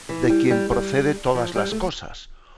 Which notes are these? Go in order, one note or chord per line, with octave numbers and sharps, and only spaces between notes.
E3
G3
G3
G3
F3
G3
A3